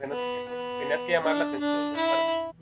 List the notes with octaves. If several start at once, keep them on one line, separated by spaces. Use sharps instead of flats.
B3
B3
D4
D4
E4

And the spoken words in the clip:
En esos tiempos tenías que llamar la atención, güey, para